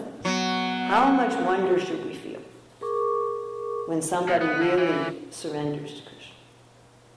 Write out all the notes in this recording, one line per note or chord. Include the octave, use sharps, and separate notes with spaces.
F#3 B3 F#5
G#4 A#4 C#6 D6
A#2
B3
D3
E3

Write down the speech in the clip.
things. How much wonder should we feel when somebody really surrenders to Krishna?